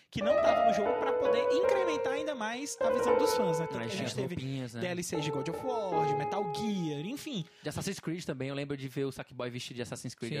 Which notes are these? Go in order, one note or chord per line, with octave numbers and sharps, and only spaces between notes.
D5
D#5
E5
D#5 F5
A4 B4
B4 C#5
A#4 C5
C5
B4
A#4
A4 B4
A4
A4
G#4